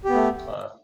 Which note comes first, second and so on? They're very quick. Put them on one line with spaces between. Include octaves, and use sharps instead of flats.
G4 B3 A3